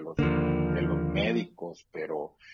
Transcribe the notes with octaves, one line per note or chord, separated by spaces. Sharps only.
D#2 D3 F3 A#3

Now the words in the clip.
los, de los médicos, pero,